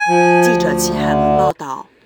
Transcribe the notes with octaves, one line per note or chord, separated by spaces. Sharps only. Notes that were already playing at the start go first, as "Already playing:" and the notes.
Already playing: G#5
F3
D2
D3